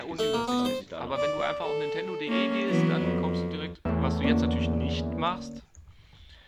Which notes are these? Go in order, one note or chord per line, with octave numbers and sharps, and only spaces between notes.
A3
A#3
B3
C5
D5
A4
A#3 C#4
E3 F#3 B3
F2
E2 A2 E4 E5
D3 A#3 C#4